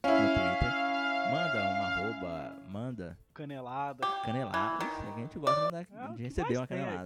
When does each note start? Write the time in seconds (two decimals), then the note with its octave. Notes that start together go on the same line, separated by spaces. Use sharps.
0.04 C#4 E4 F5
4.03 G4
4.54 E3
4.80 D#3
5.47 D5